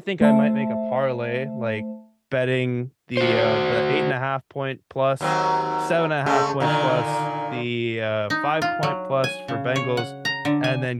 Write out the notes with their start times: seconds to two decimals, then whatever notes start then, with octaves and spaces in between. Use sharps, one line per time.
0.21 A3 C5 E5 A5
3.17 F#4 C5
5.21 D#2 F#3 C4
6.26 C#3 G#3 A3
6.60 A#2 D3 D#3
8.30 D#4
8.62 F4
8.83 F#3
9.24 G#5
9.48 C#3
9.76 C#5
9.97 F#5
10.25 A#5
10.45 D3
10.64 G#5